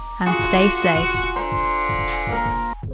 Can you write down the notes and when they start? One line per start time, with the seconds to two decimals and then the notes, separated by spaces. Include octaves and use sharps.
0.26 F4 F#4 G#4
1.36 D3 C5
2.29 A#3 A#4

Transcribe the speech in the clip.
and stay safe.